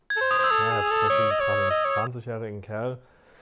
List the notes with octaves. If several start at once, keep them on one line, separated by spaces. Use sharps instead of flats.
G#6
A4
C5
D#6
C5 E6
A4 D#6
G#4
A4
C#5
D#5
C#5
D#5
C#5